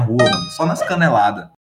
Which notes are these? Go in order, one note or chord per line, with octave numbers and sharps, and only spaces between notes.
D#5
G5
D#6